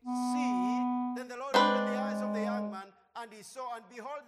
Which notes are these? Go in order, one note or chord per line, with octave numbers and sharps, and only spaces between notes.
B3
G#3 C4 D4 B4